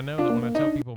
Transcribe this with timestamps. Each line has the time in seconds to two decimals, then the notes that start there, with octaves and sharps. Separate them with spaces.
0.18 D4 F4
0.30 A#3
0.42 A#3
0.55 D4 D#4